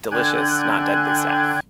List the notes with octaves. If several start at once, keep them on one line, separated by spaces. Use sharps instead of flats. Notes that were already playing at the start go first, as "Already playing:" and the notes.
D3 D4 G5 G#5 F#6 G#6